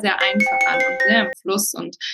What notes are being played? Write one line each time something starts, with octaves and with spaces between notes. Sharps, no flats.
C5 C7
C#7
G5
C#7
C5
C7
C5 A#6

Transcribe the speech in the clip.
sehr einfach an und sehr im Fluss und